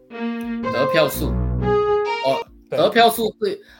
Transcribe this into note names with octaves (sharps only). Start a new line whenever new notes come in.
A#3
C5
B1
G#4
A#4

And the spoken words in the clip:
得票数，哦，得票数是，